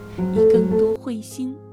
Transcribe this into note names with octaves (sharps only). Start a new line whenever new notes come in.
F#3
A3
F#3
A3